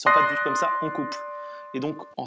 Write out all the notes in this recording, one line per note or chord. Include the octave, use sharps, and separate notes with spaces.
D5 C6 D#6 F#6 A#6 C7